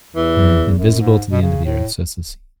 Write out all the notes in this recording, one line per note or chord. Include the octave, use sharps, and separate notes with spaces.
E2 E3
F#2
G#2
B2
C#3
A2